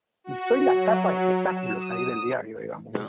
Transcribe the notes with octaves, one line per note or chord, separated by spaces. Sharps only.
F#4
F#3
E7
D#6